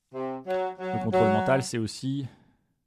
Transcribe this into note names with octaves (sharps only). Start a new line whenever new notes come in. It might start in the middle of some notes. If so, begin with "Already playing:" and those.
C3
F#3
F#3
F#3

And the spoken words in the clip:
Le contrôle mental, c'est aussi